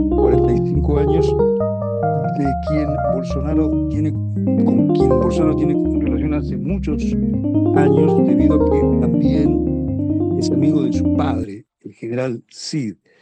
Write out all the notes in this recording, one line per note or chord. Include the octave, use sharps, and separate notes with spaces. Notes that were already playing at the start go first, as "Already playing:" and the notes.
Already playing: C2 G3 D4 D#4
C2 F4
G#4
G4
C3 F4
F4
F3
D2
D2 G#4
G4
D3 G#4
G#4
G3 A#4
G#2 D#5
G#2 D5
D#3 F5
F3 F5
D2 F5
D2 D#5
D5
C3 D#5
F5
D5
F3 D#5
D2 D5
D2 D#4
D3 D#4
G#2
G#2
G3
C4
G3 A#3
C4
D#3 D4
F4
D2 G4
C5
G3 C5
F4
C3 D#4
F3 F4
D#4
D2 D#4
D4
D2 C4
D3
G3
C2
C2 A#3
G#3
C3 G#3
A#3
G#2 C4
D4
G#2 D#4
F4
F3 G4
G#4
F3 A#4
G4
G3 C4
D4
D#2 D#4
C5
D#2 A#4
G#4
D#3 C4
A#3
F3 A#3
D4
D2 C4
D#4
D2 F4
D3 C4
G2 C4
D4
G2 D#4
F4
F3 F4
D#4
F3 D4
D#4
F3 D#4
D4
F2 C4
D4
F2 C4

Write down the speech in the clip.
45 años de quien Bolsonaro tiene con quien Bolsonaro tiene relación hace muchos años debido a que también es amigo de su padre, el general Cid,